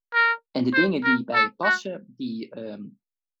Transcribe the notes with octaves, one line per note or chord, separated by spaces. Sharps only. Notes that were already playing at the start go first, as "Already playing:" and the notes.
A#4
C5
A#4
A4
F#4